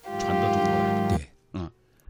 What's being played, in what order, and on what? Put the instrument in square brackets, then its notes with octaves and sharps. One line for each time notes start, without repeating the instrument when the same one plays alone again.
[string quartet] G#2 D#3 F#3 F4 G4